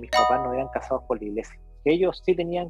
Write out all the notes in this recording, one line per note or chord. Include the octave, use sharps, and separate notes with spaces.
D#5 F#5 B5 D#6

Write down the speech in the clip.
mis papás no eran casados por la iglesia ellos sí tenían